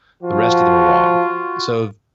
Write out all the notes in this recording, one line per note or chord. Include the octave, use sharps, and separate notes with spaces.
F3 F4 F#4